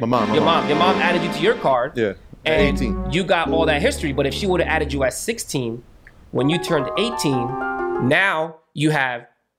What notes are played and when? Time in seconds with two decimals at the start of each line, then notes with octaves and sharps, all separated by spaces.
0.16 G3 G#3 A#3 C4 D4 F4
2.57 A1 F#3 G3 C#6
3.45 D2 C4 D4 G#4
6.39 F#4
6.52 G#5
6.68 C6
6.79 D#5
6.95 D6
7.12 A5
7.33 C4
7.49 G4
7.61 F5
7.79 F4
7.95 G#4